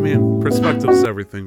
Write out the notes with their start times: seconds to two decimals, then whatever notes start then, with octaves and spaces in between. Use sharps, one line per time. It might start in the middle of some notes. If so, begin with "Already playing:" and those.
Already playing: A2 G3
0.13 A2
0.51 B3
0.88 F#4